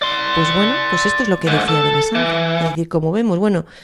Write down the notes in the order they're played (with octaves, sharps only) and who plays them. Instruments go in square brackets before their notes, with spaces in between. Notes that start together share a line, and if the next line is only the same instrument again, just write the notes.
[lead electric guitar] D5 C6
D2 G#2
A4
E3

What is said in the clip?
pues bueno, pues esto es lo que decía de la santa. Es decir, como vemos, bueno,